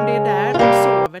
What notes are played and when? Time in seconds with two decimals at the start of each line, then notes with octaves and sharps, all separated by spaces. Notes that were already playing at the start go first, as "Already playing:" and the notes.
Already playing: C#3 G#3 C#4
0.54 F4
0.59 C3 G3 A#3 G4